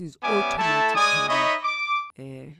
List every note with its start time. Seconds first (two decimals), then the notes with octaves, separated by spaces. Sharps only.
0.23 G3 B3 C#4 E5 G#5 D6
0.58 A3 E4 A4 A5
0.95 G#3 D5 G#5 D#6
1.29 D#4 C#5 D#5 E5 B5 C#6
1.64 D6